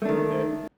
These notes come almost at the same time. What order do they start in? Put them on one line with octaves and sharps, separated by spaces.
A3 D4 D#3